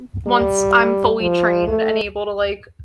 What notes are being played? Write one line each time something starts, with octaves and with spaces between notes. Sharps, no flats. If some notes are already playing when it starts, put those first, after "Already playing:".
G3
F3
A3